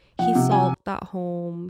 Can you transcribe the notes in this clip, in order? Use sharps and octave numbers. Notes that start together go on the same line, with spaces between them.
F3 F#5
C3
G#5